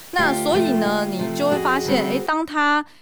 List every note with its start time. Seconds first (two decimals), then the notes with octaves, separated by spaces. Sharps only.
0.18 D2 F4 G4
0.52 C3 F3 A3
0.86 D2
1.19 C3 F3 A3
1.51 F2 F#4 G#4
1.85 D3 G3 C4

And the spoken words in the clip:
那所以呢，你就会发现，哎，当他